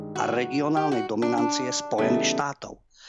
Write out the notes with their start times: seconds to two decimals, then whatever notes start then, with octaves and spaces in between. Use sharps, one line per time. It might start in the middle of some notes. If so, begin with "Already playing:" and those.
Already playing: G2 D#3 G#3
0.16 F#4
0.77 G4
0.92 F#4
1.22 D4
1.38 D4
1.98 C#3 E3 G3 A3 B3 D#4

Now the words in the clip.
a regionálnej dominancie Spojených štátov.